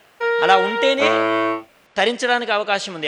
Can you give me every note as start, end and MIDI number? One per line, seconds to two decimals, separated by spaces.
0.21 0.91 70
0.99 1.54 45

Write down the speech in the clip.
అలా ఉంటేనే తరించడానికి అవకాశం ఉంది.